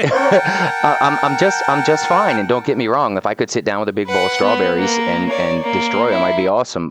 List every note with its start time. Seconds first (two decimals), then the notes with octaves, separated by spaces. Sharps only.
0.16 A#4 F#5 G5 A5
4.07 B4 F#5
4.42 B3
4.78 A#3
5.28 C#5 D5
5.63 A#3
6.11 E4